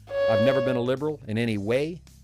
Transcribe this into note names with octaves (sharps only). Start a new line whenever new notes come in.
C#5